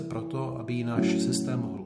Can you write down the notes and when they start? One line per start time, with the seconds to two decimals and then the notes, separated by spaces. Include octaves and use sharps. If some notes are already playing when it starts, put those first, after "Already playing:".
Already playing: E3
0.96 A2 F#3 C#4 E4